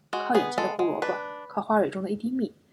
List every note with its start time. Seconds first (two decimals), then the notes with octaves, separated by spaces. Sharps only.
0.13 G#3 F#4
0.35 B3 G#4
0.58 G#3 A4
0.79 G#3
1.02 D4 B4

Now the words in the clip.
靠眼前的胡萝卜，靠花蕊中的一滴蜜，